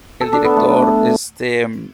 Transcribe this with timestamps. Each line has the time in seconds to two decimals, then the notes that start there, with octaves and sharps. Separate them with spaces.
0.21 A4
0.33 D4
0.45 B3
0.57 A3